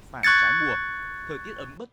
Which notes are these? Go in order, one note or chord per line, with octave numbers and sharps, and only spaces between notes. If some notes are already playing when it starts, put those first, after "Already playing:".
C#6 F#6 G#6 A6 C#7